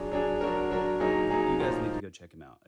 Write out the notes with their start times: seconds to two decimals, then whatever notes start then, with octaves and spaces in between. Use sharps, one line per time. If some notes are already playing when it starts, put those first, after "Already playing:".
Already playing: F#3 D4 G#4
0.11 F#3 D4 G#4
0.41 F#3 D4 F#4 A#4
0.70 F#3 D4 F#4 A#4
1.00 F#3 A#3 D#4 G#4
1.30 F#3 A#3 D#4 G#4
1.60 A#2 F3 A#3 D#4